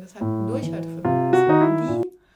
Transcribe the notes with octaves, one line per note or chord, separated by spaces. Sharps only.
A2
E3
C3 F4
F#4
D#3 D#4
E4
A#2